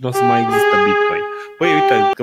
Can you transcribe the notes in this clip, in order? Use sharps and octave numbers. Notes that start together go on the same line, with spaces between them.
G4
G#4
G4